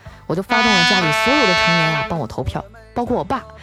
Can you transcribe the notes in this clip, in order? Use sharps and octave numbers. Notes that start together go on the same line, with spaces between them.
B3
A3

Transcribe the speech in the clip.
我就发动了家里所有的成员啊，帮我投票，包括我爸，